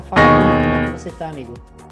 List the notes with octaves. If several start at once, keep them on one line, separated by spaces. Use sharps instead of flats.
D#2 B2 D#4 G#4 C#6 A#6